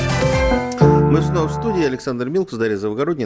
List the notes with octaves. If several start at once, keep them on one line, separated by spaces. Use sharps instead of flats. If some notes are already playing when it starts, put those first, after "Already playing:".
Already playing: F2 C3 F3
C4
B3
D2 D3 F3 A3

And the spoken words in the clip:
Мы снова в студии. Александр Милкус, Дарья Завгородний.